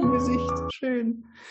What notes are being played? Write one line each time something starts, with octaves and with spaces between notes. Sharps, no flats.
E2 C#3 E3 C#6
D6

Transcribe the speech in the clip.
im Gesicht. Schön.